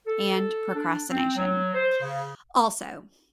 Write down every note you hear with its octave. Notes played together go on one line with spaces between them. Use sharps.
A4
D4
C4
F#3
C5
C#3